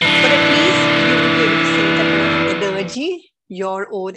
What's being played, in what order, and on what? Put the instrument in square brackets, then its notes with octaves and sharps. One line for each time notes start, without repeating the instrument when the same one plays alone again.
[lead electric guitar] E3 D4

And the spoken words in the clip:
But at least you will be able to save that kind of energy, your own